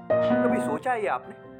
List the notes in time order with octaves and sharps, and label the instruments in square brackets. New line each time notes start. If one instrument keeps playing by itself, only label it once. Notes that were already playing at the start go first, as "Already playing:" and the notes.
[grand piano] A#2 [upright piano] D#5
[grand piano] B3
B3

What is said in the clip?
कभी सोचा है ये आपने?